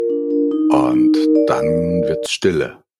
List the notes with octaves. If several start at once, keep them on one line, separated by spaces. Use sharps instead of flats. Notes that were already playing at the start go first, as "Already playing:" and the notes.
Already playing: F4 A#4
D4
D4
D#4
D#4
D#4
A#4
D5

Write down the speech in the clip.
Und dann wird's stille.